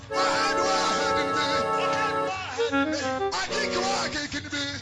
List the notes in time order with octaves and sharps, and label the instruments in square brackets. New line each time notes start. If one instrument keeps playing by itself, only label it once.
[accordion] F#2 D#3 A4 C#5
[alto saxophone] A#4
C#4
D#4
C4
G4
[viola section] F#3 B3 A#4 C#5 D5